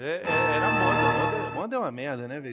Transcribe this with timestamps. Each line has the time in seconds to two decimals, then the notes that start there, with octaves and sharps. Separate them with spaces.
0.23 D#2 A#2 D#3 A5 E6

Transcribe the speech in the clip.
É- é- era moda. Moda é, moda é uma merda, né, velho?